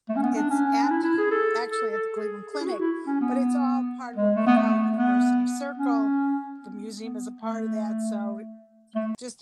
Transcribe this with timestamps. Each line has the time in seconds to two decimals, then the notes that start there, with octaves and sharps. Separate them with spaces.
0.09 A3
0.16 C#4
0.23 B3
0.36 D4
0.50 C#4
0.83 D4
0.91 E4
1.04 E4
1.18 G#4
1.31 A4
1.71 A4
1.91 A4
2.13 G#4
2.53 G#4
2.61 E4
2.66 F#4
2.80 E4
3.07 C#4
3.21 B3
4.16 G#3
4.36 A3
4.47 B3
4.56 A3
4.97 B3
5.78 C#4
6.60 B3
7.00 B3
7.41 A3
8.95 A3